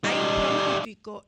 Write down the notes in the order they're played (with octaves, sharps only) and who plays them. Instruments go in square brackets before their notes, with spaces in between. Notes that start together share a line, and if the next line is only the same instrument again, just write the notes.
[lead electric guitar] G3 D#4